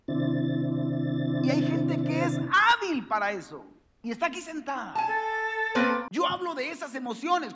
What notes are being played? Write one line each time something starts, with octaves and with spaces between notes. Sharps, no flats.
C3 D#3 C4 D4 E4 A6
G#5 A5
A4
A#3 C4 B4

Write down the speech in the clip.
Y hay gente que es hábil para eso. Y está aquí sentada. Yo hablo de esas emociones.